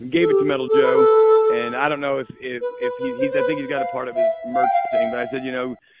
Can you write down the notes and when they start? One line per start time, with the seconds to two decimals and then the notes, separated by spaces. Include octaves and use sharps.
0.20 A4
0.30 G4
0.69 A4
0.82 B4
0.95 A4
2.61 B4
2.80 B4
2.99 B4
3.18 C5
3.30 C5
3.38 B4
3.76 F5
4.15 E5
4.54 F5
4.63 G5
4.73 F5
4.91 E5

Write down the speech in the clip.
We gave it to Metal Joe, and I don't know if if if he he's I think he's got a part of his merch thing, but I said you know